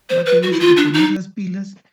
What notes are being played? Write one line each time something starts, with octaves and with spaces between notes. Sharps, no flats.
C5
B4
F#4
E4
F4
D4
D#4